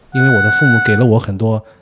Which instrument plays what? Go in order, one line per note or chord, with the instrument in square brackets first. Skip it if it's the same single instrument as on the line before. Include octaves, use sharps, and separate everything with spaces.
[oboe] F#5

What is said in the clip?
因为我的父母给了我很多